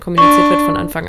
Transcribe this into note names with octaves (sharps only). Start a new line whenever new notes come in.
D4 C#6